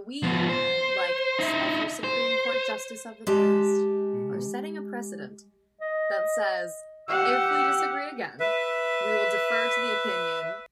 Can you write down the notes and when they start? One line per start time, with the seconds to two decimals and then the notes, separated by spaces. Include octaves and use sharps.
0.23 F3 B3
0.49 C5
1.39 D#4 E4
2.04 C5
3.27 G#3 G4 A5
5.81 D#5
7.08 G4 F#5 E6
8.40 B4 E5